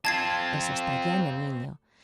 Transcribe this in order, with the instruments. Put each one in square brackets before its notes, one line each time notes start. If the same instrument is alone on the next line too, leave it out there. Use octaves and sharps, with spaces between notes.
[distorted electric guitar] C4 F4 [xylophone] A5 G#6 C7